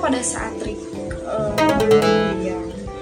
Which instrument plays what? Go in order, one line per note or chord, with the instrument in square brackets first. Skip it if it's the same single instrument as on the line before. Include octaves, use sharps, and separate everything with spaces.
[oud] D#4
C#4
A3
D3
E3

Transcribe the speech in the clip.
pada saat Rick uh, bangun dia